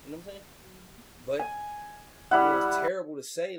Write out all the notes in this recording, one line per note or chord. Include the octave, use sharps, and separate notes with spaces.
G#5
G3 E4 F#5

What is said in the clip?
You know what I'm saying? Mhm. But you know, it's terrible to say.